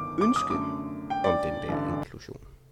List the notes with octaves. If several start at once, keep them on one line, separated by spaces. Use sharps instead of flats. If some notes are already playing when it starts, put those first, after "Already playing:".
Already playing: G1 F#2 D#3 D6
D6
D#6
F#2 D3 A3 D6
G5
D5
A1 G2 D3